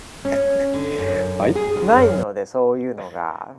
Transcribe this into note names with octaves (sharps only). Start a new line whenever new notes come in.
C#4
D3
F#2
G#4
D2
F#2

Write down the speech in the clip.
はい、ないのでそういうのが。